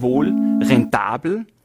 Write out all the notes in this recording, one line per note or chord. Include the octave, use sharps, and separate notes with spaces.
A3 C#4